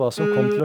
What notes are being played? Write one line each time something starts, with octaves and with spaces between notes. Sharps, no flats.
G#3